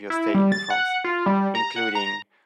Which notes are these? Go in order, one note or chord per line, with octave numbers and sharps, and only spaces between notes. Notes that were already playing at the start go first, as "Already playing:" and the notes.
E4
G3
A6
F#5
F4
G3
A#5
F#5
A#5